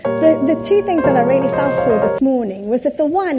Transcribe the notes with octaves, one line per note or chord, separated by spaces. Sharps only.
A#2 G3 A#4 C#5
C5
C3 F3 G#3 A#4 C#5
C#5
C5 D#5
C5 D#5
C#5 F5
C5 D#5
G3 A#4 C#5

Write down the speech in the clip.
the, the two things that I really felt for this morning was that the one